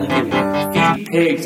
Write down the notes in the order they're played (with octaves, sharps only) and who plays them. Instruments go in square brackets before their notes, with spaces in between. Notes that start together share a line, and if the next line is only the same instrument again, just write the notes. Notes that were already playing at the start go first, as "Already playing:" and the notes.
Already playing: [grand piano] G2
[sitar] C3 E3
[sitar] C3 E3 [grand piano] G3 D4
[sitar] D3 G3
[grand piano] C3 [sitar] E3 A3